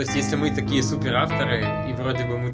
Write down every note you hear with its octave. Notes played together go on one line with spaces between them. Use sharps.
G#2 C4 G4 A6
A2 D#3
E3 E4 A4
D#5 A5
E4